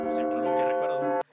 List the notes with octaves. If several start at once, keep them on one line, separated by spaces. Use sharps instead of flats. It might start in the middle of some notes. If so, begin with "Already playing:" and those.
Already playing: A#3 D#4 G4 C5 F5
G4 C5 F5 A5
D4 G4 C5 F5 A5